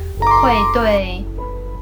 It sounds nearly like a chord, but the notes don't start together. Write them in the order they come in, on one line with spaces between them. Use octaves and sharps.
A#5 D6 C6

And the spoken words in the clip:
会对